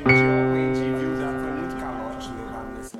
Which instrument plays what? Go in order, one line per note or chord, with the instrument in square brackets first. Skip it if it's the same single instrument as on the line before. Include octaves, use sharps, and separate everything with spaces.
[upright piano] C3 C#7